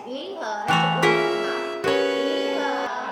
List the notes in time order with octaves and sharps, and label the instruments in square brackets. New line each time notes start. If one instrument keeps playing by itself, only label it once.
[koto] E3 A3 F#4 [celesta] G5 F#6 F7
[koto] A#3 C#4 A#4 [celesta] F4 G#4 B6 [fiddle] E5
[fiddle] C#4 B4 [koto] F#4 C#5 [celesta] G4 A#4